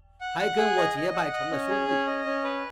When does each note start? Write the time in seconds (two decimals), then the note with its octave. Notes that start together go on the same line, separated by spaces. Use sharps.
0.21 F#5
0.40 F#5
0.58 G#4
0.77 D#5
0.95 D#5
1.14 F#5
1.33 D#5
1.51 C#4
1.70 G#4
1.88 C#4
2.07 D#5
2.25 C#4
2.44 B4